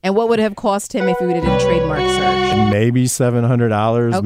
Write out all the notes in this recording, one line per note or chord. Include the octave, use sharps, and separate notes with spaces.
B4 F#5
C2 G3 B4 C#5
F#4 F#5 C#6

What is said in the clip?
And what would it have cost him if he would have did a trademark search? Maybe $700, Okay.